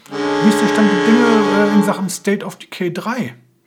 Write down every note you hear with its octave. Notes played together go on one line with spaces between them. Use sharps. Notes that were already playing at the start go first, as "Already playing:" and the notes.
D3 G#3 C#4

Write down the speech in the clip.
Wie ist der Stand der Dinge äh, in Sachen State of Decay 3?